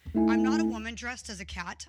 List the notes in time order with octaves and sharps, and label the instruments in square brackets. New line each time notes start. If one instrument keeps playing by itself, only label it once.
[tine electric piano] A3 D#4 E4 G#5